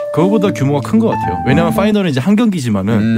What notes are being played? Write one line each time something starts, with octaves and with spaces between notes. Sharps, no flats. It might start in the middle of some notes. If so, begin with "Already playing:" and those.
Already playing: D5
D4
A2
A2
A2
A5
E2 G5
A3
A3